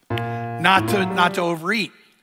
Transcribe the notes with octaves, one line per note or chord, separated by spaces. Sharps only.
A#2
A2
A#2
F#3
G3